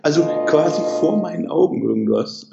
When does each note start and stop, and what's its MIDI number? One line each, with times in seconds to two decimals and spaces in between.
0.12 1.50 47
0.12 1.50 57
0.12 1.50 62
0.12 1.50 65
0.12 1.50 75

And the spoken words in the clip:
Also quasi vor meinen Augen irgendwas.